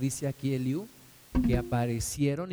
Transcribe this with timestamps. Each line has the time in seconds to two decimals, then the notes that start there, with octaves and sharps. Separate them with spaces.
1.35 C4
1.44 A#3
1.53 F4